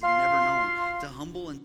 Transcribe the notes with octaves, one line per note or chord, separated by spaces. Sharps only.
F4 F5 C6